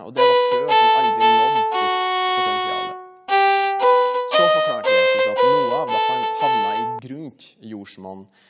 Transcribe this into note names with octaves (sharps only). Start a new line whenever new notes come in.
B4
A4
A4
F#4
G4
B4
D#5
C5
B4
A4
A4